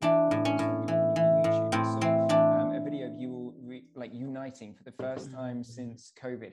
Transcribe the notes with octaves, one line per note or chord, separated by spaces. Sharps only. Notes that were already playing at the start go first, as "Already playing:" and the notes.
E3 D4
A2
C#4
A2
E3
E3
A2
A2 C4
E3 C4
E3 D4